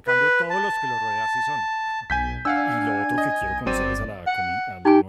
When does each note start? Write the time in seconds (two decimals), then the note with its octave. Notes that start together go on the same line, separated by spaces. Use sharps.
0.08 B4
0.50 A5
2.10 B1 G#5 G6 B6
2.45 D4 F5 F#5 G#5 E6
3.18 D#5
3.43 B1
3.66 G1 F#3 C4 D5 D#7
4.27 F#5
4.85 D#4 G4 G#5